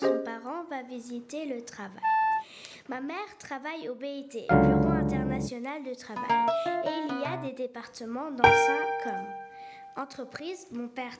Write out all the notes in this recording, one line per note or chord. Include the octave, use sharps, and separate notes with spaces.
C#4 G4 G#4 C5 D#5
A5
C#2 D3 F#3 F5
B3
A#3
E5
F4
D#4
B3
C3
A#4 G5 D7